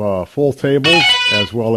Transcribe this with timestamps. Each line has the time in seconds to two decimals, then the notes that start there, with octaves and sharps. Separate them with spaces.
0.86 F#4
0.94 G#5
1.01 F#5
1.09 B4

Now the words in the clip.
uh, full tables as well